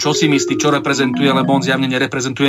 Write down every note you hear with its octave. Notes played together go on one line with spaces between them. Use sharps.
F#4
G#4
F#4
F4
D#4
B3
B3
F3
F#3
D#3
F3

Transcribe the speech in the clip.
čo si myslí, čo reprezentuje, lebo on zjavne nereprezentuje